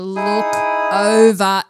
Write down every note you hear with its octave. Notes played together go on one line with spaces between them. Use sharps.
D#4 E4 G#4 D#6